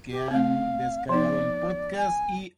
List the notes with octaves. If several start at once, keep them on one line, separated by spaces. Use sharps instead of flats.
G4
A3 C4 F5
F3 B3 D#4 D5
G#5